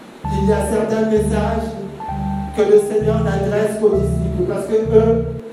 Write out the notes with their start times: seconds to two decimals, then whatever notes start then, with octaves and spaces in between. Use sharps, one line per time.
0.24 D2 D3 G3 A5
1.17 D2 D3 G3
2.00 A5
2.09 D2 D3 G3 G5
3.01 D2 C3 E3
3.93 D2 C3 E3 E5
4.85 D2 C3 E3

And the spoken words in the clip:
Il y a certains messages que le Seigneur n'adresse qu'aux disciples parce que eux,